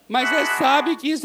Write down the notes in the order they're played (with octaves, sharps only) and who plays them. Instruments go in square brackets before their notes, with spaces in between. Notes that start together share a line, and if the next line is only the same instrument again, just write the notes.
[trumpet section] G#3 B3 D4 F#4 E5 F#5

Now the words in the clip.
mas você sabe que isso